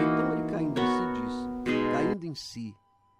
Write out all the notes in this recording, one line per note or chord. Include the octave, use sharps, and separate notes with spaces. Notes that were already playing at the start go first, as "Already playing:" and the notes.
Already playing: E3 A#3 D#4 F#4
B3 F#4 A#4 C#5
B2 G#3 D#4 G#4